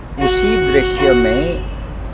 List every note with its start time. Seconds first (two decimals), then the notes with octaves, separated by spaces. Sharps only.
0.18 F#4
0.97 F#4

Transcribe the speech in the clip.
उसी दृश्य में